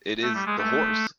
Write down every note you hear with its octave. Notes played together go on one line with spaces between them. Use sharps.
A3
G3
G#3
A3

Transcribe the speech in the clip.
It is the horse.